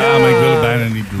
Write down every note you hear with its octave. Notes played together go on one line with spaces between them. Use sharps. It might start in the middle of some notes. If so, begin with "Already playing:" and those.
Already playing: A#4